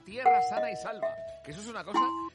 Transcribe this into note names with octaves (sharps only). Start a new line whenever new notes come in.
A#4 F#5
D#5
E5
E4 G#5 C6